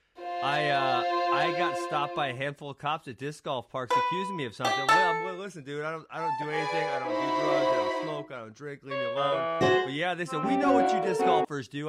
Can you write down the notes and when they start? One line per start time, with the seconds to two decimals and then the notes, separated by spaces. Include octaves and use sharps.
0.21 F4 C5
3.90 B4
4.65 G4
4.89 A4
6.16 A5
6.51 G#4 B4 D5 G#5
7.05 D#4 E4 F#4 C5 E5 B5
8.91 C#5
9.17 C#3
9.32 E3
9.61 F#4 G#4 C5
10.27 C4
10.43 F#2 G4
10.62 C#4 F#4
10.79 E4 D5 F5
11.03 A4 A#4
11.19 C4 F#4 G#4